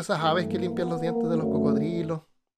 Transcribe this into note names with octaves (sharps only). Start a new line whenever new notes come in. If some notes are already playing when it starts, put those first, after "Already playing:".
G2 E3 A3
A#3
B3
A#3
F#2 D3 F#3 A3